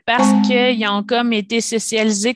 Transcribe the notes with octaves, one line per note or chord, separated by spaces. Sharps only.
G#3 C4 C5 G#5 A5 C#6